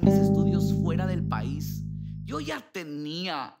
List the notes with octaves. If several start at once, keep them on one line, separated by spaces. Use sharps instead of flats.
G#1 G3